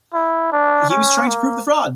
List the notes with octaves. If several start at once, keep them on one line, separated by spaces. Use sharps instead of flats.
E4
D4
C#4
A#3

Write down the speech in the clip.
he was trying to prove the fraud.